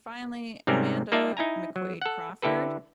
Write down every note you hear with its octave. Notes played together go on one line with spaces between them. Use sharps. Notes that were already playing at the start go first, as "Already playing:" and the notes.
G#2 C3 G3 C4 C#4 A#4
A#3 D#4 F4 D5 E5 A5
D#4 E4 G#5 A#5
F#3
A4 F#5
D3 E4 G4 A4 B4